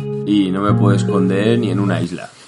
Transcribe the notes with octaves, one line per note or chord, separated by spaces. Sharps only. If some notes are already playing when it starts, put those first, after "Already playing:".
Already playing: C#3 G#3 G#4
A#2 F#3 A#3
G#4
D#5